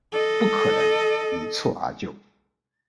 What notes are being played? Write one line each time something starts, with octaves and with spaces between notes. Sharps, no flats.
A4 D#5